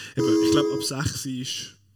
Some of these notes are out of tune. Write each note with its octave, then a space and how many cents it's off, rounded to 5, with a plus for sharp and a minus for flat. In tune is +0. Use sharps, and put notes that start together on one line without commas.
E4 -15 G#4 +10